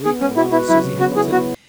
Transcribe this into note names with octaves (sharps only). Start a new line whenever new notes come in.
B3 G#4
G#3 C#4
E4 F#4
E4 B4
F#3 E4
C#3
B3 F#4
E4 G#4
B3 F#4